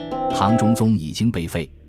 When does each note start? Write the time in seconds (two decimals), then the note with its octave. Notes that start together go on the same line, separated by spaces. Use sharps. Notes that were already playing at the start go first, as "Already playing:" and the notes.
Already playing: E3 D4
0.11 C4
0.30 C3 D4
0.49 E4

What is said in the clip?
唐中宗已经被废，